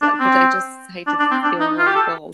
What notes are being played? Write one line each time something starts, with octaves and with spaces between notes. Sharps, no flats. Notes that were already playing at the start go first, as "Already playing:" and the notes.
D4
C4
D4
D4
C4
D4
D#4
F4
G4
A4